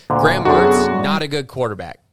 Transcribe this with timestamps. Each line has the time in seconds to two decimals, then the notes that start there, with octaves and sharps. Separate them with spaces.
0.10 D2 A#2 D3
0.45 F#2 C3 B3 D4 F#4 G#4 A4
0.93 G3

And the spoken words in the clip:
Graham Mertz, not a good quarterback.